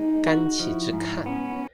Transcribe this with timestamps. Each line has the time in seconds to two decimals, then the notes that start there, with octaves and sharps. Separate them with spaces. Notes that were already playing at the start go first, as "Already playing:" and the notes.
Already playing: G#3 D#4
0.26 F#4
0.60 F3 E4
0.93 G#2
1.26 B3 C#4